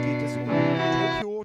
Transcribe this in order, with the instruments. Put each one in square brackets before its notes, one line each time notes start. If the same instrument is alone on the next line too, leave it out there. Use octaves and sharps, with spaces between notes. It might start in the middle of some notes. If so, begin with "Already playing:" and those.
Already playing: [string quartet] B2 D4
C3 E3 D4
E4 F#4